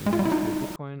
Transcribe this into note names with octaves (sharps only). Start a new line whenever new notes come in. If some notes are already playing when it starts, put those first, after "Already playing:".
G#3
F4
G3
E4
D#4